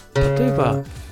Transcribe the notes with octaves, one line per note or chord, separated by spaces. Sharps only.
C#3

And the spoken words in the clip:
例えば